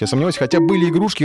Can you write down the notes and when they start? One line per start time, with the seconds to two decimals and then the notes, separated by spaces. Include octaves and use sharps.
0.04 C#4
0.22 G#4
0.37 C#5
0.52 E4
0.72 B5
0.87 F#4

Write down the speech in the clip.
Я сомневаюсь. Хотя были игрушки,